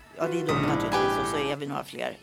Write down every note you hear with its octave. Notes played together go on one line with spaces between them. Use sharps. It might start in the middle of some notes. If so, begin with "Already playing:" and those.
F4 F#4 B4
A#1 G#2 C#3 D#6 B6
D4 E4
G4 B4 G#5
A4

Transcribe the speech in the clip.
ja, det är de naturligtvis och så är vi några fler.